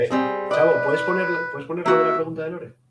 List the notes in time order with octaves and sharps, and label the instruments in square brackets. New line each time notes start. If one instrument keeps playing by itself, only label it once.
[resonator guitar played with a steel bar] G3 C4 G#4
[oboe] B4 [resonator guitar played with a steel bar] D5 D#5
[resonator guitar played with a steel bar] A#3 F#4 [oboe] E5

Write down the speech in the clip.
eh, Chavo, ¿puedes poner, ¿puedes poner lo de la pregunta de Lore?